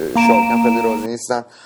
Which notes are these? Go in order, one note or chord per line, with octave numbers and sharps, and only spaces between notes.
A#3 A#5 D7 E7